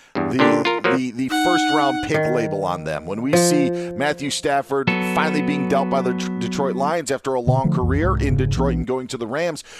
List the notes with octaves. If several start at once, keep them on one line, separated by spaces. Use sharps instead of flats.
E2 G2
A#2 D3 D4 G4
F4 A#4
F3 F#3 A#3
D#4 F#5
D#3
F3
F#3 B3 A4
B2 D3
D3 F3 A3
B1 F2 E3
C2 G#2
F1 G#2 C#3
B1 E3 B3 D4